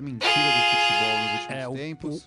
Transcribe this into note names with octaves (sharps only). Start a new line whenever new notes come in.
F4 G#4